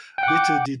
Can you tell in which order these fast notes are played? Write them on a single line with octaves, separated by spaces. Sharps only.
G5 F#5 D6